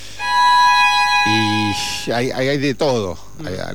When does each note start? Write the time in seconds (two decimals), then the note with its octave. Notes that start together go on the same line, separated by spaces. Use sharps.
0.19 G#5 B5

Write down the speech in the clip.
Y hay, hay, de todo, mm.